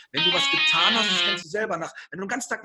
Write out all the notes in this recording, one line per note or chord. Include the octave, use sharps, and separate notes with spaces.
D#4
C4
C#4
D#4
F3
A#3
G#3
F#3
F3